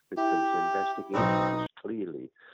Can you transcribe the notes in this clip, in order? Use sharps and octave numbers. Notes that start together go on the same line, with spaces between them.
E4 G4
B1 C4 D#4 B4